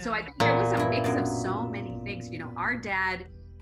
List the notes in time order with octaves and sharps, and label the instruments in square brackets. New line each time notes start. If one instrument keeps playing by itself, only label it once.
[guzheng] E2 B4 [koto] A#2
[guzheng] G2 E4
F#2 B2 D5